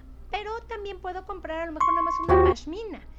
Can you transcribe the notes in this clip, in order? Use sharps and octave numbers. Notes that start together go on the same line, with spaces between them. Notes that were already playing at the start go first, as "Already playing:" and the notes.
C6 C#6
D#2 F3 F#4 G4